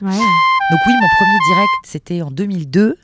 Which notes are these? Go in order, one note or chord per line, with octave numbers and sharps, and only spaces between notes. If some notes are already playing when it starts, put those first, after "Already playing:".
C6
G5
A5
C6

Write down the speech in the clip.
Ouais. Donc oui, mon premier direct, c'était en 2002.